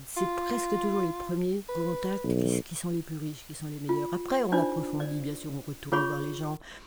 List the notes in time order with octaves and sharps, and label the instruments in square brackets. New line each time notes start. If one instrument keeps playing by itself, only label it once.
[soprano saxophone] F4
B4
[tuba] B1
[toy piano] F4
D4 D#4 F4 C5 D5
D5
F4 G#4 C#5 B5 C#6